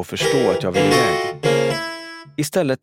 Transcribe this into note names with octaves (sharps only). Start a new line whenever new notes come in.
E3 G4 A#4
D3 E3 A#3
F4 F#4 A4 D#5 G5 C#6
C#3 F3 A#3
E4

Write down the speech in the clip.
att förstå att jag ville iväg. Istället